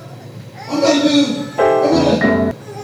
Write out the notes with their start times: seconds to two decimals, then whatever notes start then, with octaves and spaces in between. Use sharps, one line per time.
1.58 D#4 G4 A4 C5 E5 G#5
1.92 E2 C#3
2.21 F#2 G3 A3 B3 E5 A#6